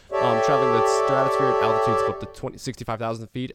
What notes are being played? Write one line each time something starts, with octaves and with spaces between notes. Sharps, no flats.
G4 A4 C#5 D5 E5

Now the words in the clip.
Um, traveling the stratosphere at altitudes of up to 20, 65,000 feet.